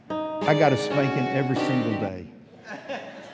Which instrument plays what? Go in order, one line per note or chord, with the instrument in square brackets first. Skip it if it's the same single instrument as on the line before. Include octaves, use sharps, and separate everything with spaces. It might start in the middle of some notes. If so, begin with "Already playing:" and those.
[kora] D#4
[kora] G#3 [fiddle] D5
[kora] C#4 [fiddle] F#4
[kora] D#3 D4 F#4 [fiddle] C4 G4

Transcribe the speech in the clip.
I got a spanking every single day.